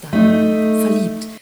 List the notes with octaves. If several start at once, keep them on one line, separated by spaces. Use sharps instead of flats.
A3 D#4